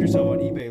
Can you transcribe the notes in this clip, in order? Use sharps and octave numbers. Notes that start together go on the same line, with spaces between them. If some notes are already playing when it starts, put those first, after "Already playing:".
Already playing: A1 G#2 F3
C#5